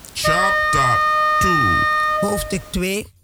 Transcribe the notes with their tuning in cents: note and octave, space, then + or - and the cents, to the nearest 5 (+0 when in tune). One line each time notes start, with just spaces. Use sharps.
D#5 -25